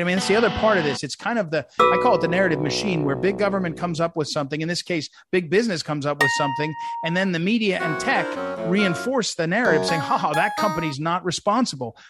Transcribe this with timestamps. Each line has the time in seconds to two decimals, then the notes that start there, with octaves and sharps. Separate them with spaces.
0.17 A3 B3
1.79 B1 F#4 B4 D6 E6
6.21 A#5
7.80 E3 F#3 A#3 C4 E4 F#4
8.13 D4 E4 F4 A#4 C5
8.35 F#2 C4 C#4
8.56 F2 A2
8.79 F#2 F#3 E4 F4 C#5 F5
9.65 F#2
9.88 C#4
10.34 G#5
10.58 D#4